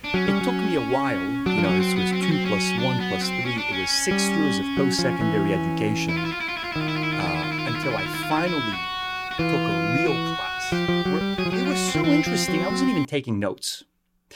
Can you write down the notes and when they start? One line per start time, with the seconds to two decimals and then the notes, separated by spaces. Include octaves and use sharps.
0.04 D4
0.14 F#3 C#4
0.28 G3
0.41 F#3
1.46 F#3 D4
1.58 F3
1.63 C#4
1.69 F#3
1.80 C4
1.96 B3
2.12 C4
2.22 C#4
2.31 C4
2.45 C#4
2.78 D4
3.00 B3
3.22 C4
3.45 C#4
3.58 D4
3.72 C#4
4.11 G3
4.77 F#3
4.99 F3
5.21 E3
6.09 E4
6.17 F4
6.25 E4
6.32 F4
6.40 E4
6.48 F4
6.57 E4
6.64 F4
6.72 E4
6.76 D#3
6.81 F4
6.88 E4
6.96 F4
7.03 E4
7.12 F4
7.20 E4
7.27 F4
7.35 E4
7.43 F4
7.52 E4
7.59 F4
7.67 E4
7.75 F4
7.83 E4
7.91 F4
7.98 E4
8.06 F4
8.14 E4
8.23 F4
8.31 E4
8.38 F4
8.47 E4
8.73 F#4
9.31 F#4
9.39 E3 F4
10.06 F#4
10.72 F3 G4
10.88 F3
11.05 F#3
11.21 G3
11.38 F#3 G#4
11.46 F3
11.50 F#3 G4 G#4
11.65 F4
11.71 F#4
11.87 C4
11.95 D#3
12.04 E3 C4
12.26 F3
12.48 F#3
12.70 F#3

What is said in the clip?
It took me a while, you know, this was two plus one plus three. It was six years of post secondary education uh, until I finally took a real class where it was so interesting. I wasn't even taking notes.